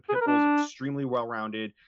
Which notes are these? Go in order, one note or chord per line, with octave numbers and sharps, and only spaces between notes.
G#4
B4
A#4
D4